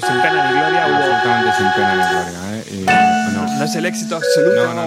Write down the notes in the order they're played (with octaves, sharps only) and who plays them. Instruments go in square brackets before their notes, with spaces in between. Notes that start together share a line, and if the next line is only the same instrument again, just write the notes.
[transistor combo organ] F#4 G#5
[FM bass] A3 [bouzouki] F#5 [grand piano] A6 E7
[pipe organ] B4 C#5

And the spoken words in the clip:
¿Sin pena ni gloria? ¿Hubo... Absolutamente sin pena ni gloria. ¿eh? ¿No? ¿No? es el éxito absoluto